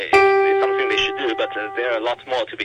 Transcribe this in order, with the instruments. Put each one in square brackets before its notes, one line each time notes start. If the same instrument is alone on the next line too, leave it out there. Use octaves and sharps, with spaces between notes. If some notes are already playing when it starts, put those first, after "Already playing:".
[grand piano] G4 D7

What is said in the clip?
is, is, something they should do, but uh, there are a lot more to be